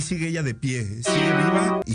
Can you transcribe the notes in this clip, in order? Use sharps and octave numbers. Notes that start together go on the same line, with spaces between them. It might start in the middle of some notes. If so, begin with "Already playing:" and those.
F#3 E4 F#4 G4 D#5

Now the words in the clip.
sigue ella de pie, sigue viva y